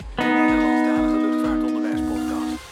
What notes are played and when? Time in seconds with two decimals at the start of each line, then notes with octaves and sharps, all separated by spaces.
0.19 B3 D#4